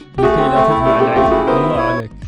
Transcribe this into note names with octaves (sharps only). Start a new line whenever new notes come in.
G4
A3 F#4 G#4
C4
A3
E4
A3 G4 A4
C4 G4 A4
A3 F4 G4
E4 F#4 G#4
B3 A#4 C5
E4
C#5